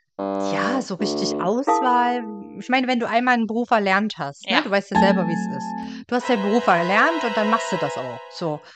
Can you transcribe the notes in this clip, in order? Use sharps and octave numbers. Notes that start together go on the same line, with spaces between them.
G2
D2
E4 G#4 A#4 F5 A5 D#6
F#3 A3 C4 G#5 A5
B4 C5 E5 G#5 A#5 B5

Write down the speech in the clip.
ja, so richtig Auswahl. Ich meine, wenn du einmal einen Beruf erlernt hast, ne, Ja, du weißt ja selber, wie es ist. Du hast deinen Beruf erlernt und dann machst du das auch. So.